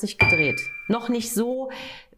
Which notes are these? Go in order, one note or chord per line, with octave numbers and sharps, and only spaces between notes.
D7